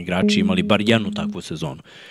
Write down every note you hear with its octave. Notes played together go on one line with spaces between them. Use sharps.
G#3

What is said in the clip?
igrači imali bar jednu takvu sezonu.